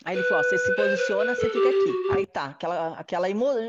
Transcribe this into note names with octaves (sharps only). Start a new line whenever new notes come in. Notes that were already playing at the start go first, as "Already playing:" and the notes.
B4
C5
B4
B4
A4
G4
G4
F#4
G4